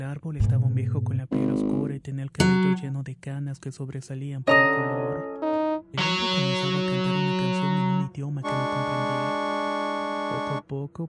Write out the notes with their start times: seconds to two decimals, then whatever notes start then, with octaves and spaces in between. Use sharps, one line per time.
0.40 G#2 B2
1.31 G#1
2.40 F#3
4.47 D3 C#4 A4 D#5 A#5 D#6
5.42 D#4
5.99 F#3 C#5
8.44 G#3 D4 C#6